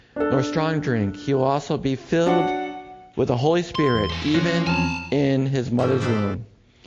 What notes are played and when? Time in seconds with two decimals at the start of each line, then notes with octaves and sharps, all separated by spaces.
0.16 D4 A4
2.26 F#3 D4 F#5
3.75 C6
3.94 E2
4.10 F3 B4
4.34 F3 A#3 C#4 F#6 A#6
4.67 E2 C4 G#5 A5 F6
5.79 G#2 B2 D3 F3
6.00 D#4 G4 A4 B4 C5 D5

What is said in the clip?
nor strong drink. He will also be filled with the Holy Spirit, even in his mother's womb.